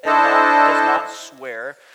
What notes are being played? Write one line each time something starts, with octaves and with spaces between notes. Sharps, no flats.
D4 E4 A4 C5 D#5 A5